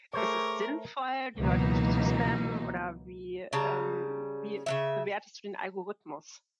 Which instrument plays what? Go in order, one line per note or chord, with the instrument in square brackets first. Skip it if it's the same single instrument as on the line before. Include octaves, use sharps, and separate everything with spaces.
[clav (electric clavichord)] A3 C5 C#5 [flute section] G#4 C#6 D6 [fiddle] A#4
[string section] C#2 B2 E3 F#3 A#3 D#4
[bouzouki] C#3 G3 A5 A#5
C#3 F#3 E5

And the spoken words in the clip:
ist es sinnvoll, die Leute zuzuspammen oder wie, ähm, wie bewertest du den Algorithmus?